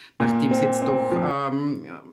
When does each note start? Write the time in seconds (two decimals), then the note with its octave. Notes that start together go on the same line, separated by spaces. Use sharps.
0.20 A#2
0.51 C4
0.82 C4
1.12 F3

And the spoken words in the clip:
nachdem es jetzt doch ähm,